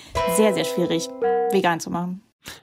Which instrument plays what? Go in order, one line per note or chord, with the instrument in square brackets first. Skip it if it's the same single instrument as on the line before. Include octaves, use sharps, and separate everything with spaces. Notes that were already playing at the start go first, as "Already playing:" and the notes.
[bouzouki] C4 B4 E5
[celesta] A#4 F#5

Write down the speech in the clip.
sehr, sehr schwierig, vegan zu machen.